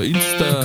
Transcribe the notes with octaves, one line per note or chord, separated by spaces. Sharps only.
F3